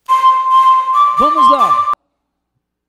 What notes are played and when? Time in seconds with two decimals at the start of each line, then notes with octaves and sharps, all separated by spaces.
0.10 C6
0.52 C6
0.95 D6
1.17 D6
1.37 C6
1.59 D6